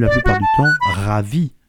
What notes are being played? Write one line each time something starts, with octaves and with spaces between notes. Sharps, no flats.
D5
F#4
A5
F#6
B5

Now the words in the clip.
la plupart du temps ravi